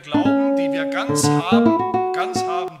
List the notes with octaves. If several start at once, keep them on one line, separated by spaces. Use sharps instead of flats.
D4
C#4
D3
D3
A#3
E4
F#4
F#4
F#4